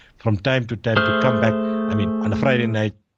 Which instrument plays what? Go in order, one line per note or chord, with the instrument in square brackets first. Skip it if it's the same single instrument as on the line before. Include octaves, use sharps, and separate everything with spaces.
[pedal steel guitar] A3 G#4 C5 F6